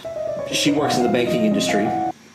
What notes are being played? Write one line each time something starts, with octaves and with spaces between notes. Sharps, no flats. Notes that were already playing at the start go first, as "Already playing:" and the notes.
E5
D#5
D5
C#5
D#4 C5
D#4 B4
F#5
B2 F5
F3 F5
F3
D#5
F3
C4 D#5
E3 F5
E3 F#5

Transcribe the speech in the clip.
she works in the banking industry.